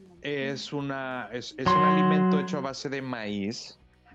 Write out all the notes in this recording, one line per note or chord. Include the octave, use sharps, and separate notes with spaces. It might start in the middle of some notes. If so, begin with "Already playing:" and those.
F#3 C6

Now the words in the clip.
es, una, es, es un alimento hecho a base de maíz